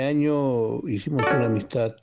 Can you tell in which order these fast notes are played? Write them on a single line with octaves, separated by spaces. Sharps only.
A4 D5 F#4 C#4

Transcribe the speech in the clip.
año hicimos una amistad